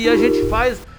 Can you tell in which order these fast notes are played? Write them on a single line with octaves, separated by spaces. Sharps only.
D#4 F4 G4 A#4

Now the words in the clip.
e a gente faz